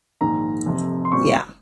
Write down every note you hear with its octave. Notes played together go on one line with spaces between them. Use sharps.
A#1 G#2 D#3 A#5
F1 F2 C3
C6
A#2 G3 C4 C#6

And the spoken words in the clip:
Yeah.